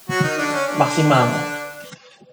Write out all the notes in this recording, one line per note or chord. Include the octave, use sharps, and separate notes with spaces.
F#3 F#4
D#3 D#4
D3 D4
C#4
D3 D4